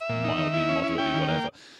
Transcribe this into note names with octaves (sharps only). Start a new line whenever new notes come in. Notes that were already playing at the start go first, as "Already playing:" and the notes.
Already playing: E5
A#2
D#4
D#3
E4
C#4
E4
C#4 G5
D#3
A#3